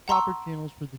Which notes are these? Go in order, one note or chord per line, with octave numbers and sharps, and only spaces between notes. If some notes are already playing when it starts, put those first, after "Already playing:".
F#5 A5 A#5 C6 C#6 E6